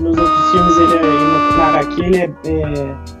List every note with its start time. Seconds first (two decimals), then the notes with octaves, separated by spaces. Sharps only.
0.18 D#4
1.03 D4